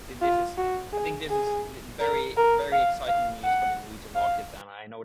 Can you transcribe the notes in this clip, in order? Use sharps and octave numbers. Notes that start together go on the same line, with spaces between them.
F4
F#4
G#4
G#4
A#4
A#4
F5
F5
F#5
F5